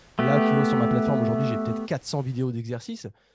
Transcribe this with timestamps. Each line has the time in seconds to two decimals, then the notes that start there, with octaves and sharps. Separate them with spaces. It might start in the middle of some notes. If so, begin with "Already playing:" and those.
0.19 A3 B3 G4